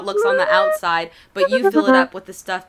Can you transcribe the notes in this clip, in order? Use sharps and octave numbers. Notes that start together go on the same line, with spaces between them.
G#4
A#4
C5
C#5
D#5
C#5
C5
G4
D#4
C4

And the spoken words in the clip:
it looks on the outside, but you fill it Mm-hmm. up with the stuff